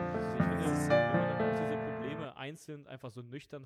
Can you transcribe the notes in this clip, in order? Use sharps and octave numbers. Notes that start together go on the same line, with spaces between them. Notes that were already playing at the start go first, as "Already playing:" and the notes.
Already playing: F2 D3 F3
A3
F2
D3
A#2 D5
F3
A3